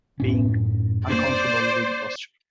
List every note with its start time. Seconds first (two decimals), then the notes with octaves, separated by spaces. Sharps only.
0.20 F#2 A2 C#4
1.09 A#3 D4 C5 D5